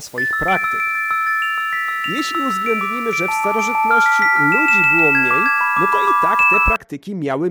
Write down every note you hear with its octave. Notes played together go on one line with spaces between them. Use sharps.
A6
E6
D7
E6
D7
A6
E6
A6
F7
E6
B6
E6
F7
E6
E6
E6
D7
D6
D6
D7
A5
D6
D7
A5
F6
B6
B6
F6
E7
E7
E7
E7
G#6
D6
G#6
B5
D6
B5
D6
B5
E7
E6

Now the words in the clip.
swoich praktyk. Jeśli uwzględnimy, że w starożytności ludzi było mniej, no to i tak te praktyki miały